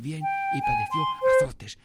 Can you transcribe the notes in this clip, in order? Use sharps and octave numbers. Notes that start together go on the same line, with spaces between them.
G5
G#5
C6
C5